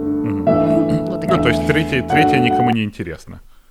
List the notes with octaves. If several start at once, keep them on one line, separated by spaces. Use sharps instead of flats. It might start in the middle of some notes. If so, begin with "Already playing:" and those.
Already playing: G2 D3 A3
G2 E3 A3 E5
E2 D3 A3 E5
G2 F#3 A3 F#5
F#5